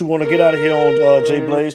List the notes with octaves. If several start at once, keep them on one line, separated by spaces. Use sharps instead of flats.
A#4
D#3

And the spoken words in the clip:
you want to get out of here on uh, Jay Blaze?